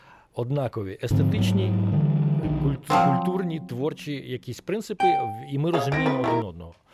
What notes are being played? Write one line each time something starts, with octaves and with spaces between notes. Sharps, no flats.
G#2 D3 F3 C4
G#2 F#3 A3 B3
D3 E3 G3
A#1 D3 D#3
F3 F#3 C4
G5
G#4 C#5 F5
C4 E4 A#6 D7
B3 E4 B4
D#3 G3 E4 A#4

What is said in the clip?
однакові естетичні. Е, культурні, творчі якісь принципи, і ми розуміємо один одного.